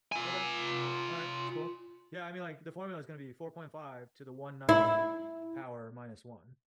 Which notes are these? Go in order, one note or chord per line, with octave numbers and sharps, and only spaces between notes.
F4 G#5
E4